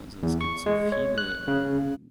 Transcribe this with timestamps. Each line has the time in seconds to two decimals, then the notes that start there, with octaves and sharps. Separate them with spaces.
0.23 E2
0.41 C#6
0.66 G#3
0.92 C#5
1.18 F#6
1.48 C#3